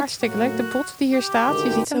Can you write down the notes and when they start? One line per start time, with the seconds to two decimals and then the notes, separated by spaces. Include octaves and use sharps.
0.22 A2 F#3 A#3 F#4
1.13 G4
1.44 G#1 G2 D3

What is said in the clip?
Hartstikke leuk. De pot die hier staat. Je ziet Iets hem.